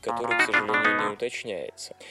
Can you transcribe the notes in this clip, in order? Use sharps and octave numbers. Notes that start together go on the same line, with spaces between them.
A#2
A#2
F4
B2 D#4 F#4
B2 D4 F4
B2
D4
B2 B3 D#4
D3